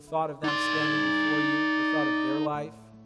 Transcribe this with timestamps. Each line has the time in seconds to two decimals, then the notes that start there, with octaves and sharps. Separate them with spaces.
0.44 D#4 D5 C6